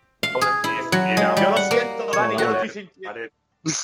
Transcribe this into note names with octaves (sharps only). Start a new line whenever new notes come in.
F5
G#4
E4
F#3
G#3
G3
F#5
A#3
C#5
F#4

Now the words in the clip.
Ole, Es- ole. éramos Yo lo siento, Dani, yo lo estoy sintiendo.